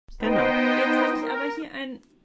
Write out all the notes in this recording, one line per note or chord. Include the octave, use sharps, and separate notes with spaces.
B3 D#4 C5 D#5 G5
A#4